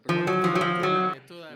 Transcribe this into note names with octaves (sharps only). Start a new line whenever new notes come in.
F3
F#3
F3
F#3
F3
F#3